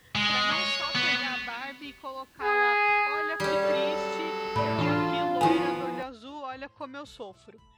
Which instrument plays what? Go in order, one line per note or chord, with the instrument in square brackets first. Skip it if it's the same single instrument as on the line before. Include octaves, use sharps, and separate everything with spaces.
[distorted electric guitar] G#3
C#5
B3
[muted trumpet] G#4
[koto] G3 C#4 [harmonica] G4
[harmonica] F#3 A4 A5
[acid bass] A2 [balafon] D5 B5
[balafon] E3 D4 [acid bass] F4
[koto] F3 B3 [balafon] E4 G#5